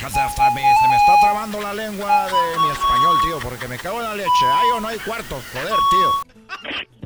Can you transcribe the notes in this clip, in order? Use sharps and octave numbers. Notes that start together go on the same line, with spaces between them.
G#5
G#5
G#5
A5
G#5
G#5
B5
C#6
C#6
B5
C#6